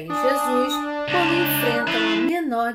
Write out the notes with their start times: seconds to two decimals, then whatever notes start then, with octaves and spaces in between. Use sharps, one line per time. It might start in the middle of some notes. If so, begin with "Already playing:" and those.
0.10 D4 G#5 A5 D#6
1.08 C#2 C#4 D#4 F#6
1.87 F3 E4 F4